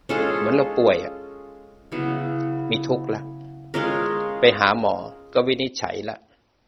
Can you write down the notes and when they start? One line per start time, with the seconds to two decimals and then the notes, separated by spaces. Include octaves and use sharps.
0.09 G#3 C#4 F4 A4
1.92 C#3 F#3 B3 E4
3.74 G#3 C#4 F4 A#4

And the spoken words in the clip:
เหมือนเราป่วยอะมีทุกข์ละไปหาหมอก็วินิจฉัยละ